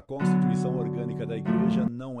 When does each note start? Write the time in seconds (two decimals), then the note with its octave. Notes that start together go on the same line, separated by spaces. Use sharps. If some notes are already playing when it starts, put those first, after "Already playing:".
0.19 D3 F#3 B3
1.45 F#2 F3 A3